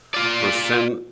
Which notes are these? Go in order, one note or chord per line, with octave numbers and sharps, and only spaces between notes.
F4 D5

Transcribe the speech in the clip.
Verse 10